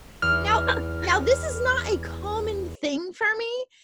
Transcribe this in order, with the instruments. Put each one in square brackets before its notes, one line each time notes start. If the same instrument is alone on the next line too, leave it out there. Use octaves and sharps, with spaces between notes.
[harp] E2 [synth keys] F6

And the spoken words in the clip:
now, now this is not a common thing for me.